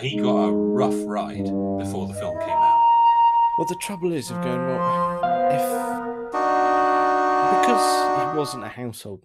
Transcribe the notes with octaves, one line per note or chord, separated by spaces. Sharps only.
G#3 D#4
G2
D#5
E4
A#5
F3
C6
B3 C5 F5
A#4
D4 D#4 F#4